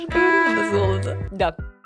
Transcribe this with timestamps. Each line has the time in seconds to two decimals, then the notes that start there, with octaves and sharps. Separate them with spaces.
0.10 E4
0.73 G2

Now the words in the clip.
же говорю, на золото. Да.